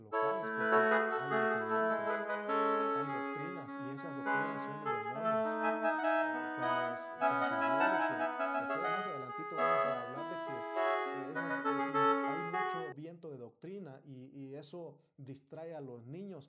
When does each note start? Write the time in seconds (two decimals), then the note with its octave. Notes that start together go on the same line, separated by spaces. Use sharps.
0.12 E4 A4 C#5
0.42 A3
0.60 B4
0.71 F#4 A4 C#5
0.91 G#4 B4
1.01 F#4
1.11 A4
1.31 A3 G#4
1.50 G#4
1.60 E4
1.70 A4
1.89 G#3 A4
2.06 A4
2.09 G#4 B4
2.19 G#3
2.29 B4 D#5
2.48 C#4 A4 C#5
2.79 C#4
3.08 G#4
3.38 C#4
3.67 C#4
3.97 C#4
4.26 G#3 G#4 B4
4.55 G#3
4.85 G#4 A4
5.05 G#4
5.14 A3
5.24 A4
5.45 D#4
5.63 E5 G#5
5.73 D#4
5.84 E5 G#5
5.98 F#5
6.03 D#4 E5 G#5
6.33 B3
6.62 E4 D#5 F#5
6.91 B3
7.21 C#4 E5 G#5
7.41 D#5 F#5
7.51 E4
7.61 E5 G#5
7.80 D#4 F#5 A5
7.93 F#5
7.99 E5 G#5
8.10 B3
8.19 E5 G#5
8.39 C#4 E5 G#5
8.54 E5 G#5
8.69 G#4 C#5 E5
8.84 D#5 F#5
8.99 G#4
9.28 G#4
9.58 B3 C#5 E5
9.87 B3
10.17 E4
10.47 G#4
10.76 F#4 C#5 E5
11.06 C#4
11.35 C#4 B4 D#5
11.50 B4 D#5
11.64 C#4 A4
11.79 G#4
11.93 C#4 A4
12.23 G#4
12.53 F#4 G#4